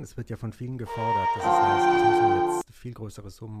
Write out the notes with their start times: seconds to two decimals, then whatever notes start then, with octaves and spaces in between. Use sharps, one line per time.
0.89 A#4
1.43 D3 F3 F4 G5